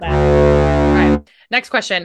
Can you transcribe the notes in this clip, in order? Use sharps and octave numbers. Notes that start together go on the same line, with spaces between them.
D2